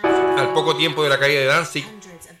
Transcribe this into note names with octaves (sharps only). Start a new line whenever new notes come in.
E4 F#4 D5 F#5 G#5 D#6